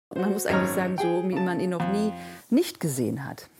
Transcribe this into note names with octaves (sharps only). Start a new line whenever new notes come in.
F#4 C5
G#1 F#2 C#5 D#5 A#5 F6
G#4 G5
C#3 A5
F2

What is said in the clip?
man muss eigentlich sagen, so wie man ihn noch nie nicht gesehen hat.